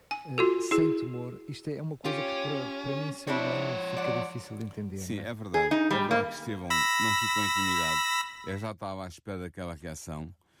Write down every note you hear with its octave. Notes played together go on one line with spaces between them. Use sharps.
G#5
F4 F#4 A4
E4 G#4
C#4 F4 G4
F3 C4 D4 E4 C#5
D5 F#5
G#4
D#4
G3
A#3
B5 E6 A#6